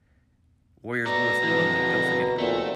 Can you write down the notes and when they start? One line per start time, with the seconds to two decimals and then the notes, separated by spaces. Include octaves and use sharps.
1.06 B2 A3 D5 A#5
1.43 F2 D3 E3
1.74 E1
2.38 F1 A#2 A3